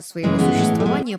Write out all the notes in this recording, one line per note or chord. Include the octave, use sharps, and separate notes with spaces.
F#2 C#3 E3 G#3
G#3 B3
A2 E3
A3
G#3 B3